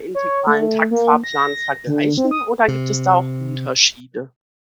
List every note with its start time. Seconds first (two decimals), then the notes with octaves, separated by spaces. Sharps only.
0.15 C#5
0.47 A3
0.91 A#3
1.24 A#6
1.87 D3
2.18 C4
2.31 D#6
2.68 C3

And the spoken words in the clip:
integralen Taktfahrplan vergleichen oder gibt es da auch Unterschiede?